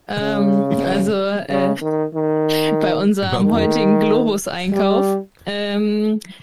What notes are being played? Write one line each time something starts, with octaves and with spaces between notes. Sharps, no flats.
C#3
C#3
D#3
D#3
D#3
G3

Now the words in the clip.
Ähm, also äh, bei unserem heutigen Globus-Einkauf. Ähm,